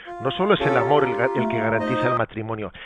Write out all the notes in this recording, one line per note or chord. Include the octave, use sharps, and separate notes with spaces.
F4
C#4 F4 G4 A4
F4 A#5
A3
D#4 C5 D#5
F4 D#6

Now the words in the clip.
no solo es el amor el, el, que garantiza el matrimonio,